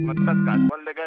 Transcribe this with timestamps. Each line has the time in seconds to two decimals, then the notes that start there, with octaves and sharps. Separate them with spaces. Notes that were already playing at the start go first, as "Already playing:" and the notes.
Already playing: D#3 E4
0.17 G3
0.54 C4